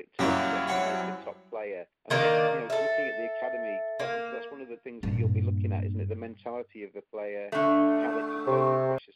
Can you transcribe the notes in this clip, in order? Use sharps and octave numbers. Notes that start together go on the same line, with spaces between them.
F#2 G3 A#3 C#4 E4 F#4 G4
F#3 C4 F#5 G5
D#3 A#3 D4 D#5
A4 E5
A#3
G2 A#2
D3 A3
C3